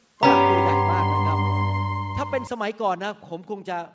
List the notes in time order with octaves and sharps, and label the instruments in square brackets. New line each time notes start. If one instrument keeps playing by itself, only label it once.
[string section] G2 C6 [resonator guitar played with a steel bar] B3 C#4 G4 [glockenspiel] A#5